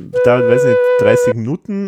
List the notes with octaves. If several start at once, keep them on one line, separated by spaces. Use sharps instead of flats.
B4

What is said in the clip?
dauert, weiß nicht, 30 Minuten.